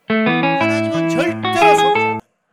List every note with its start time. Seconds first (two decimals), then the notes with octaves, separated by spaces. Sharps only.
0.10 A3
0.26 E3 B3
0.43 C#4
0.60 A2 E4
0.94 E3
1.28 A2
1.45 F#4
1.61 E3 G#4
1.78 G#4
1.95 A2 A4